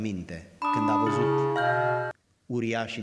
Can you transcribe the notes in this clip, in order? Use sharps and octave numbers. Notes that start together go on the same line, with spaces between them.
D4 B5 D#6
C#3 E4
B2 F5 F6 G6